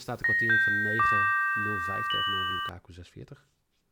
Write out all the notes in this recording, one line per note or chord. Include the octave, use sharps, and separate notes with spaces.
A#6
G6
D6
F#7